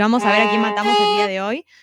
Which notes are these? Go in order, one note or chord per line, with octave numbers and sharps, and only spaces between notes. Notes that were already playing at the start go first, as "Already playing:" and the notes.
G#3
G#4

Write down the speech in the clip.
vamos a ver a quién matamos el día de hoy,